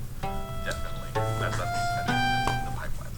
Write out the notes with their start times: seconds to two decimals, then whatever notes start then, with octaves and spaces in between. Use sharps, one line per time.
0.23 G3 E5
1.15 A2 A3 E5
1.61 F5
2.08 B2 B3 G5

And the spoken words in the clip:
Definitely, that's that's that's, it. that's the pipelines.